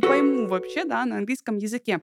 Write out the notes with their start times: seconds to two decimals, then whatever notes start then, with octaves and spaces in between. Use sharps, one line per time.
0.03 F#4 A4 B4 C#5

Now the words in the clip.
пойму вообще, да, на английском языке?